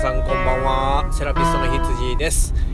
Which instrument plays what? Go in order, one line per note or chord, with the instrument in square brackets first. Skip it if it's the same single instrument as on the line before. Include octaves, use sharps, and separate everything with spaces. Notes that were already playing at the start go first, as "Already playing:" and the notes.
Already playing: [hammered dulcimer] D#4
[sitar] F#3
[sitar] E3 [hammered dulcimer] E4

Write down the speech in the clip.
さんこんばんは。セラピストの羊です。